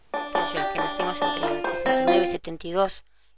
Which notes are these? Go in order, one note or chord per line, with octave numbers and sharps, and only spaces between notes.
D4
D4
G4
D4
D4
D4
F4
C5
C4
F4